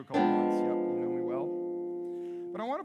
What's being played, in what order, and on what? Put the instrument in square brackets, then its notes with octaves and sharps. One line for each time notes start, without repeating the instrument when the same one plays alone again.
[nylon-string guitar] F3 G#3 B3 C4 D4